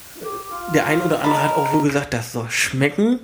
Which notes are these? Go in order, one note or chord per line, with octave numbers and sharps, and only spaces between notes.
G4
F4
A#4 D#5 A5 B5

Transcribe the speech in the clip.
der ein oder andere hat auch wohl gesagt, das soll schmecken.